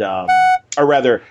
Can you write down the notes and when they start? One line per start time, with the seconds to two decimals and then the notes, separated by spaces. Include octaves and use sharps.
0.28 F#5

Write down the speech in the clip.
um, or rather